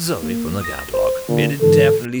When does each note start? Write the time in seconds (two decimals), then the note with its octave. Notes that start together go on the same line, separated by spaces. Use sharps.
0.23 A#3
0.61 D#6 A#6
0.94 C5
1.29 A#2 D3
1.62 G#2 D3 E3 A4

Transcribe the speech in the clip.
Zoe from the catalog, it had definitely